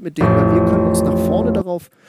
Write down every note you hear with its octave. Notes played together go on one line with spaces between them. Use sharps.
A1 F2